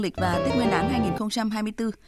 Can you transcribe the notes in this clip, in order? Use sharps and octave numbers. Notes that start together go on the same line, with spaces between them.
G2 E5
E3 G3 C#5
G2 A#4
E3 G3 G4
E2 G4
C#3 F3 A3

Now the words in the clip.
lịch và Tết Nguyên đán 2024,